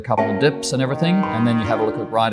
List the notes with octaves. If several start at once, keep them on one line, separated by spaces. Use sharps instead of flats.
A#3 C#4 F#4 E5 A5
D#3
G2 B5
D4 F4